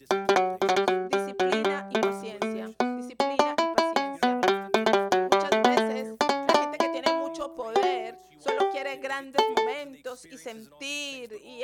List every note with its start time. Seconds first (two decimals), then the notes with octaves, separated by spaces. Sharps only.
0.11 G3
0.29 G3
0.36 F#3
0.62 G3
0.69 F#3
0.76 G3
0.88 F#3
1.13 G3
1.40 F#3
1.52 A3
1.65 G3
1.95 A3
2.03 G3
2.42 A3
2.80 B3
3.20 C#4
3.39 D4
3.58 E4
3.78 E4
3.96 C#4
4.23 B3
4.43 F#3
4.48 G3
4.74 A3
4.86 A3
4.93 G3
5.12 F#3
5.32 G3
5.52 A3
5.64 B3
5.77 A3
6.21 D4
6.29 C#4
6.49 E4
6.54 D4
6.80 E4
7.06 E4
7.76 G4
7.83 F#4
8.48 A4
8.60 G4
9.38 A4
9.57 A4